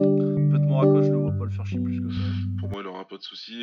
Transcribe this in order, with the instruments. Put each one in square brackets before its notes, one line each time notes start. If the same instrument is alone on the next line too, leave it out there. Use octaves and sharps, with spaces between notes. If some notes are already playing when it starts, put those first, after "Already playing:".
Already playing: [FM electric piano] D3 G3 D4 G4 D5
D3
G3 D4 G4 D5
G2
F#3 B3
G2